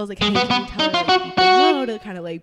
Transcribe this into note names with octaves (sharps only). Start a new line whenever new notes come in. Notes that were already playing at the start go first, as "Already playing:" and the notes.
G#3
B3
B3
D#4
F4
F#4
F#4